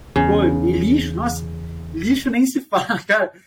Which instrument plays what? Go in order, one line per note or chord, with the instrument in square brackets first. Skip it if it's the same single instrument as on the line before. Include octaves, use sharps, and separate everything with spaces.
[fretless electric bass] E2 [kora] C#3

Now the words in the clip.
Pô, e lixo, nossa, Lixo nem se fala, cara.